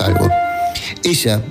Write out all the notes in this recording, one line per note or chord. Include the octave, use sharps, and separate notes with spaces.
E4
F5
F4
F5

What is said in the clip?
algo. Ella